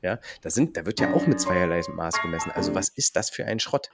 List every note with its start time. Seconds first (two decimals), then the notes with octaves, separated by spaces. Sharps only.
0.98 F#2 D4 A#6
1.46 C#5 C6
2.13 C#6 F6 G#6 A#6 C7
2.38 A5 E6
2.57 C3 A3 D4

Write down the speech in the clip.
Ja, da sind, da wird ja auch mit zweierlei Maß gemessen. Also was ist das für ein Schrott?